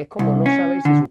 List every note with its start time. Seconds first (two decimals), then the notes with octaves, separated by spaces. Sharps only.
0.19 C2
0.46 C#4
0.85 D3